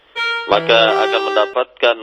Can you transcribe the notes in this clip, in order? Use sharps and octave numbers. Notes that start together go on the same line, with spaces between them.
A#4
E3
G4